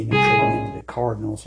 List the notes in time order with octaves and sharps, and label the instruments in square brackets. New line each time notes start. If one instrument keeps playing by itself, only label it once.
[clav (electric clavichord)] C2 [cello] G#4
[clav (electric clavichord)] A#2 G#3 C#4 E4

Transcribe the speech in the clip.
ended up trading into the Cardinals,